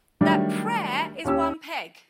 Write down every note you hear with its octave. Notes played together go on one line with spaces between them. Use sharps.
D#3 F#3 G3 A3 D4
D#2 C#4 G4 E6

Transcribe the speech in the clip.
that prayer is one peg.